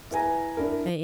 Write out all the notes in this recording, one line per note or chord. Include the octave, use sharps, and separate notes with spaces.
E4 B4 G#5 A#5
D4 E4 A#4